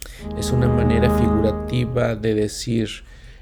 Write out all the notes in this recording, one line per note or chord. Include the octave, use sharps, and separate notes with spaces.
D#2 G#3